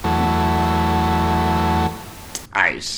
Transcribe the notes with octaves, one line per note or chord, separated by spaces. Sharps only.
E2 F#3 A3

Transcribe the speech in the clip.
who knows? I,